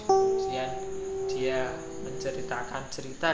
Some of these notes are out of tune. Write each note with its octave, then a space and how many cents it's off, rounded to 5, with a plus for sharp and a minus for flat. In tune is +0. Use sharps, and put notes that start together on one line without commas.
G4 -30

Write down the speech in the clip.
kemudian dia menceritakan cerita